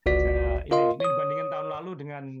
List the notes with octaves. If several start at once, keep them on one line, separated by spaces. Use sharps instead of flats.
G1 C#2 F#4 D5 B6
F4 A#4 D#5 F5 C6
C#5 D#6